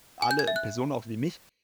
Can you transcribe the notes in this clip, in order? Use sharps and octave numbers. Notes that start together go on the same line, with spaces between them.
G#5
G6
G#6
E5
F#6